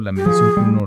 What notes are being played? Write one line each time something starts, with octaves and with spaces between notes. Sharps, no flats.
G4
F3 G#4
G3